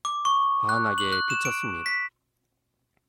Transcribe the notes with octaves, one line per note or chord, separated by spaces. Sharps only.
D6
C#6
F#6
F#7
F#6
E7
D7
B6